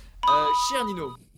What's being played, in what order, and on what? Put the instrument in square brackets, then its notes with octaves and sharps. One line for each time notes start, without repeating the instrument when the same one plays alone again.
[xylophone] B5 D#6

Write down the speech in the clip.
Euh, cher Nino,